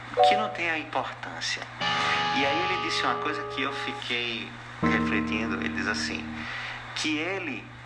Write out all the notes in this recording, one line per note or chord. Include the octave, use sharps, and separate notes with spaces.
B4 D5 F#5
G#4 D5
E2 A#3 D#4 C6 E6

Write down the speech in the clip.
que não tem a importância. E aí ele disse uma coisa que eu fiquei refletindo, ele diz assim, que ele